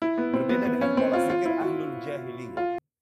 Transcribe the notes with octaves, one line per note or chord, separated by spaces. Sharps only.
E4
B3
C4
B3
B3
C#4
C4
F4
F4
E4
F#4
F4